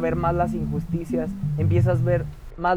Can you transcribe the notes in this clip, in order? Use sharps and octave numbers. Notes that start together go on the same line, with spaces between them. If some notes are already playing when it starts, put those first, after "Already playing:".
Already playing: B3
D2
D2
A3
D2
E3
E3
B3
G3
D3
G2
B2
B2
D2